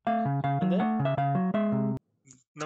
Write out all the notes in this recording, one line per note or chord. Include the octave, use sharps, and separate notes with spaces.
A3 F5
C#3
C#3 F5
F#3
A3 F#5
C#3
E5
C#3 F5
F#3
G#3 E5
C3